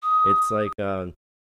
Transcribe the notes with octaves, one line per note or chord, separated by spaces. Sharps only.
D#6